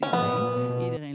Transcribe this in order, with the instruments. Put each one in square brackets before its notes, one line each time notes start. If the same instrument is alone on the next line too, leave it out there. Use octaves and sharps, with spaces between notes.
[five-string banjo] C#4
[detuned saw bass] F3 [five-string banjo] B3
[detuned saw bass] G#2
A#2
A#2
B2
B2